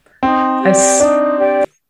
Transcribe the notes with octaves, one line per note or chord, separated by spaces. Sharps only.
C4 D#4
G4 D5
D4 D#4
G4 D5